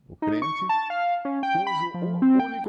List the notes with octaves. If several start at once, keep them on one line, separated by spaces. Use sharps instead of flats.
D#4
C#6
A5
F5
C#4
G5
B5
F3
C4
G5